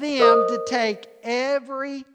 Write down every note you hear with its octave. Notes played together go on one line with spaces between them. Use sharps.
A#4 C5 D#5 D#6